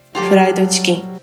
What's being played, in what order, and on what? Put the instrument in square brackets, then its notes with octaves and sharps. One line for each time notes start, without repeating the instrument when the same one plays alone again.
[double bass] F#3 G3 [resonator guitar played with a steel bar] F4 G4 A4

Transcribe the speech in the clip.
フライドチキン、